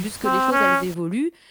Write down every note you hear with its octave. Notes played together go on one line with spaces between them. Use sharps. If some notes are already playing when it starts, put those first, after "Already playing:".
C4
C#4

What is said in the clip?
juste que les choses elles évoluent